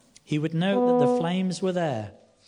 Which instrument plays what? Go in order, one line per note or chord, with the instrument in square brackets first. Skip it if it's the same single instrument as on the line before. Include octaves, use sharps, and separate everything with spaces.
[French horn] B3